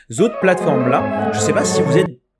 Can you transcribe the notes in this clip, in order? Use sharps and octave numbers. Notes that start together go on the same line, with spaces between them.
E5
D#5
C#5
F#3 G#4 C5
A3 C5 D#5
C4 C#5 E5
G#2 E5 G#5
G#5
A3 D#5 F#5
G#2 C5 D#5
F#3 A4 C#5
D#3
A4 C#5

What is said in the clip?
autres plateformes-là. Je ne sais pas si vous êtes